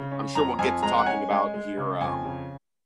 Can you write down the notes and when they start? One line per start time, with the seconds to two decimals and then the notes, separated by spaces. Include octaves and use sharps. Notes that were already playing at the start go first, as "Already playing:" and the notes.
Already playing: C#3
0.11 C#4
0.35 F2 A#5
0.59 F2 G#5
0.83 G#3 A#5
0.98 F#5
1.06 C#4 G#5
1.30 G#3
1.54 G#3
1.77 C#3
2.01 F2 G#5
2.25 C#3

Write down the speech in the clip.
I'm sure we'll get to talking about here um,